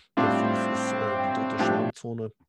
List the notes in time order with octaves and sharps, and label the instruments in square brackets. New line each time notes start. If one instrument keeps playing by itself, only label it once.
[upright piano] A2 G3 D4 F4 [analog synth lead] C4
[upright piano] A2 F3 D4 G4